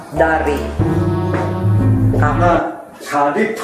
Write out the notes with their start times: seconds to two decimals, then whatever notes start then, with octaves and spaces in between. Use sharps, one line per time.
0.16 D2 E5 F#5 A#5
0.79 G2 D#3 F3 F#3 E4
1.63 G#2
1.77 E1 A2 C4
2.18 F#3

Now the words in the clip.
dari 那